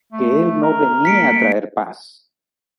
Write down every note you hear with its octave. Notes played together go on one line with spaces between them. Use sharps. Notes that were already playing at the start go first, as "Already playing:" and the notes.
A3
A#4
G3 A3 A#3 B6 C#7 D7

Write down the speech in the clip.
que Él no venía a traer paz.